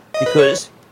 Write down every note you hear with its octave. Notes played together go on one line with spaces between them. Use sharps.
D#5
B4
C#5